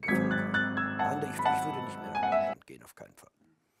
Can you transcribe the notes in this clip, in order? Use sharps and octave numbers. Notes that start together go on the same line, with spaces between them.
C#7
G#1 G#2 F#3 G#6 B6
F#6 A6
F#6 A6
E6 G#6
F#5 A5
B5
F#5 A5
G#5
F#5
E5